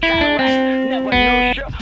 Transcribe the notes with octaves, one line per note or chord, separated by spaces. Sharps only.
E4
D4
C4
B3